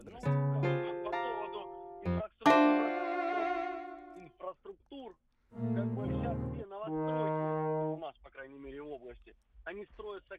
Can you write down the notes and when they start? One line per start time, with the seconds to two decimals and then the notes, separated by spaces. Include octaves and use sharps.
0.23 C#3 B3
0.63 F4 G4 G#4 C5 A5
1.12 F5 A5 A#5 D6
2.05 F2
2.46 D4 F4 F#4 C5 E5 A5 D6
5.53 A#2 A3 A#3
5.98 D#2 A#2 C#3 F3 G#3 C4
6.86 D#3